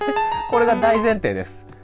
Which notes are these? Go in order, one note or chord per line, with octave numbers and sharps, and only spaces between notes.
G#4
A5
A#5
A4
B3
G#4
C6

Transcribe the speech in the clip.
これが大前提です。